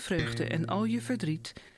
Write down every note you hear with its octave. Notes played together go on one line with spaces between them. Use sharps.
A#2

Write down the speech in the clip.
vreugde en al je verdriet